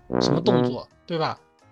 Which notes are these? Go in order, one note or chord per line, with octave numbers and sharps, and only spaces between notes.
B1
B2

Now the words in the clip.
什么动作，对吧？